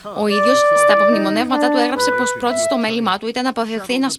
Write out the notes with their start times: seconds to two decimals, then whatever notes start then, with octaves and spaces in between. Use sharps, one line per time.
0.29 D5
1.11 D#4
1.47 D4
1.94 B4
2.50 E5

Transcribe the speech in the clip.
Ο ίδιος στα απομνημονεύματα του έγραψε πως πρώτη στο μέλημά του ήταν να αποφευθεί ένας